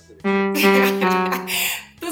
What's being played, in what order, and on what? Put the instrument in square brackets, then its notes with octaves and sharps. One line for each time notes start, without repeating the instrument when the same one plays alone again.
[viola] G3
G3
F#3